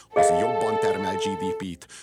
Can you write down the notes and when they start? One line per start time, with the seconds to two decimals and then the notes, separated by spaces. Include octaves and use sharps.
0.16 G#4 A4 D#5 F5